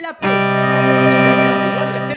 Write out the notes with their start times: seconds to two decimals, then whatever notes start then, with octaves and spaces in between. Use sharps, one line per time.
0.22 C3 G3 D#5